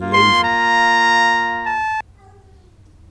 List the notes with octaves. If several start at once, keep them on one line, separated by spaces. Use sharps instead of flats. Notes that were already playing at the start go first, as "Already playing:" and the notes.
Already playing: A#3 F4
C6
A#5
A5